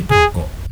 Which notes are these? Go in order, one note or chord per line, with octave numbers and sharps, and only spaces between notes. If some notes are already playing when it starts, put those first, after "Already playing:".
G#4